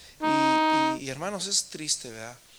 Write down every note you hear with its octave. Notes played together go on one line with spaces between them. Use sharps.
D#4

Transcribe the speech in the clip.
Y, y, hermanos, es triste, ¿verdad?